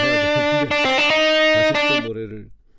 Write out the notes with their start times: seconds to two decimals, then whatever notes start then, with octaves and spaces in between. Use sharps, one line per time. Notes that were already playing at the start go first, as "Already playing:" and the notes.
Already playing: D4
0.71 D4
0.85 C4
0.98 D4
1.10 D#4
1.75 D4